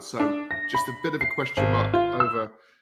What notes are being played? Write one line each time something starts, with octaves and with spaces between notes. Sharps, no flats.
D4
A#6
B5
C7
G#1
F4
E6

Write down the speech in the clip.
So just a bit of a question mark over